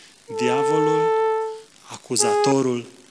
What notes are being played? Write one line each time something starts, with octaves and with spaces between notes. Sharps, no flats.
A4
G#4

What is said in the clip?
Diavolul, acuzatorul,